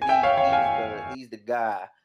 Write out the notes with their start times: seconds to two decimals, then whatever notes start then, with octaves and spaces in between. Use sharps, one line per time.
0.02 G#5
0.09 E5 G5
0.23 C#5 F5
0.37 C#5 F5
0.52 F5 G#5